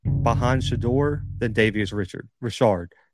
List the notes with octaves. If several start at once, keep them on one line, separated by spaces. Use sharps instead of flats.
G1 E2 C#3